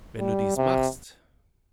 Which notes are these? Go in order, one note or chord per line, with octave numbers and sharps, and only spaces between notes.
G3
C3